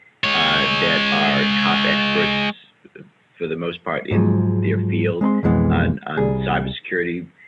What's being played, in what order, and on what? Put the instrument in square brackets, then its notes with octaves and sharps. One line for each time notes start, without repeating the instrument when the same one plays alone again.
[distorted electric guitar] G#3 C#5
[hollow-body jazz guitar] G#2 F3 F#3 G#3
G#3 C4 B5 C6
B1 F2 E3 G#3 B3
C2 G3 G#4